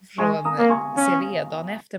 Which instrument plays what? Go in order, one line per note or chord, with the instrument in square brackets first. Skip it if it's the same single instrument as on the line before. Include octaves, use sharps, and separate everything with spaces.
[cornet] G#3 [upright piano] G#5 C#6
[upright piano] A#5 D#6
[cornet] A#3
[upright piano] G#5 C#6
[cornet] C#4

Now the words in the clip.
från CVE dagen efter.